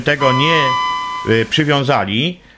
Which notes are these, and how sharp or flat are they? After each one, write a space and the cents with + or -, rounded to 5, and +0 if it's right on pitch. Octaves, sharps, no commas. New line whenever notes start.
B5 +30 D6 +0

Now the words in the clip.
tego nie e, przywiązali,